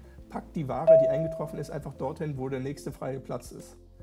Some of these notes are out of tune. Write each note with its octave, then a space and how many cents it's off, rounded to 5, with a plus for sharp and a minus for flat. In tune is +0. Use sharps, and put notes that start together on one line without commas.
E5 -30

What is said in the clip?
packt die Ware, die eingetroffen ist, einfach dorthin, wo der nächste freie Platz ist.